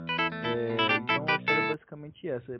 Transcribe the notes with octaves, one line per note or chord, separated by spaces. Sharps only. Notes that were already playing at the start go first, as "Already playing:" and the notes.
Already playing: E2
B4
E4 A4
A3
E4 A4
B2
E4
D4 G4
B1 E4 A4
G4 B4
A2 E4 A4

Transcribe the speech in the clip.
É, então a história é basicamente essa.